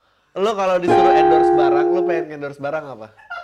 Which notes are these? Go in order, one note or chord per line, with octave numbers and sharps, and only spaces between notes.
F4 G#4 G5